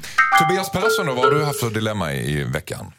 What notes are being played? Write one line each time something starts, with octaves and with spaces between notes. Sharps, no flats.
D#6 E6 G6 A#6 C7 C#7
G5 D6 F#6 G#6 C7 G7
A4 F6
G#4 A4 E6 F6